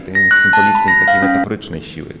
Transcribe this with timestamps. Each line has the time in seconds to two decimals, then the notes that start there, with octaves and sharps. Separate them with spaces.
0.15 A#6
0.31 F#6
0.53 A5
0.75 B5
0.88 A#6
1.08 F5
1.22 C#4